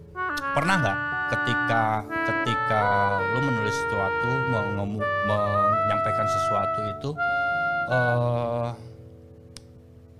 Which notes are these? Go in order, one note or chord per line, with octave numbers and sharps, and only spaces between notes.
F#4
D4
C#4
C#4
D4
E4
A4
B4
B4
A#4
D5
D#5
D5
D#5
E5
F5
F#5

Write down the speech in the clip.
pernah nggak ketika ketika lu menulis sesuatu mengemu, menyampaikan sesuatu itu eh